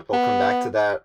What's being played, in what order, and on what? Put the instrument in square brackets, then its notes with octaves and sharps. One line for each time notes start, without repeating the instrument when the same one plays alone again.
[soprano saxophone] B3